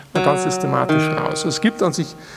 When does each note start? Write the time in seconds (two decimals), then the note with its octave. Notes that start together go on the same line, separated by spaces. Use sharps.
0.15 F#3
0.89 D#3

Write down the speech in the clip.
ganz systematisch raus. Also es gibt an sich